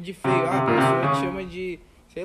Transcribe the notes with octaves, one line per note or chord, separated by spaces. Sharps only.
C3
C3
A#2
C3
C#3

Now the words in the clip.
de feio, ah, a pessoa te chama de. sei